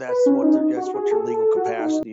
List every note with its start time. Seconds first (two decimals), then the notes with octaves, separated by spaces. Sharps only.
0.09 B4
0.26 C#4
0.43 D#4
0.77 F#4
0.94 G#4
1.11 A4
1.34 A4
1.56 F#4
1.79 D#4